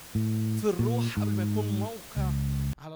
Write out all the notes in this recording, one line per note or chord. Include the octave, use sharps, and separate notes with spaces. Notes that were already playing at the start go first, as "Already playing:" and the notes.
A2
A#2
G#2
C#2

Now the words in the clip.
في الروح قبل ما يكون موقع على